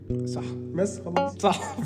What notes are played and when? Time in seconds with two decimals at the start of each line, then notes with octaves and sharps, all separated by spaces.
0.10 B2
1.16 C#4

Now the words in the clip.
صح. بس خلاص. صح.